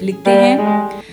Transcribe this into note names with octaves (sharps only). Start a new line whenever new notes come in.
G3
G#3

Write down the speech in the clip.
लिखते हैं,